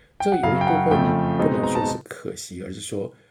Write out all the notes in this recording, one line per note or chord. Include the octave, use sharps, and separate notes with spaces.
G5
F#5
F#2 C#3 F#3 F5
G5
F#5
F2 C#3 F3 A3 G5
B2 G#3 C4 D#4
A#5
A5